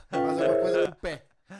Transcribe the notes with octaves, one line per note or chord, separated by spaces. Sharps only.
C#4 F4 A4 B4 F5 G5
E4 G#4 A#4 C5 C#5 E5
F4 G#4 C5